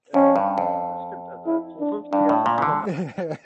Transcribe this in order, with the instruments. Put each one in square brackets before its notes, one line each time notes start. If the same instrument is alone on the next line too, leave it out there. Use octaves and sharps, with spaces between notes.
[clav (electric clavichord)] F2 [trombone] C#4
[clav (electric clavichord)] G2
F2
[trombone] E4
D4
[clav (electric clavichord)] G2 [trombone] D4
[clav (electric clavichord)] A2
A#2
C#3
D3